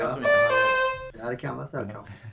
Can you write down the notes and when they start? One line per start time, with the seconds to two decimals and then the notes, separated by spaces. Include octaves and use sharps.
0.24 D5
0.52 C5